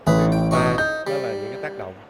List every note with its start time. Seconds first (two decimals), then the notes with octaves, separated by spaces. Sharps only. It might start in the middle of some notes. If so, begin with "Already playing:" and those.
0.07 A1 G#4 B4
0.32 G5
0.51 B2 D#4 C#6
0.78 D#4 G6
1.07 G3